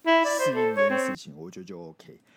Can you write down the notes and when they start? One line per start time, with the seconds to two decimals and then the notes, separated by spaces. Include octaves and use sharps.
0.06 E4
0.25 D5
0.39 C5
0.54 A4
0.76 C#5
0.90 C4